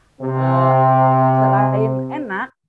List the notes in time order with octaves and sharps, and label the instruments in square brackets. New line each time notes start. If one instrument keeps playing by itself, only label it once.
[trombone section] C3 C4